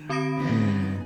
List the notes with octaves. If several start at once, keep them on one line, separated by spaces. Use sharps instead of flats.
D3 C4 B5 D#6 A#6 D7